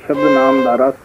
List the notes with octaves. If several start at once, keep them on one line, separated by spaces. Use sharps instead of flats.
C5